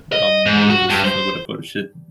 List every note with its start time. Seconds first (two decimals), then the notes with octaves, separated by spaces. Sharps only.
0.12 D#5
0.46 G#2
0.70 F#4
0.89 G2
1.04 C5